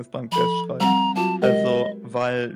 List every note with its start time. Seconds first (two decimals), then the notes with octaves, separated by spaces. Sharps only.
0.32 F3 A4 B5
0.80 G3 C4 F#5 A#5
1.16 F#3 F4 F#4 A5
1.42 G#3 G4 A#4 D#5